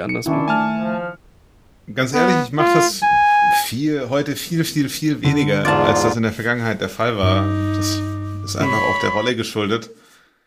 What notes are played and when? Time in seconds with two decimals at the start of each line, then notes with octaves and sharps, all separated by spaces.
0.09 C#7
0.26 D#3 C#4 D4 E4
0.48 A3 G#5 A5 F6
0.77 F3
2.15 B3
2.59 F4
3.03 G#5
5.24 D3
5.65 E2 G#2 F4 D5 A5
7.23 G2 D#4 D6
8.62 C#5 B5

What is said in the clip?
anders machen? Ganz ehrlich, ich mache das viel heute viel, viel, viel weniger, als das in der Vergangenheit der Fall war. Das ist einfach mhm. auch der Rolle geschuldet.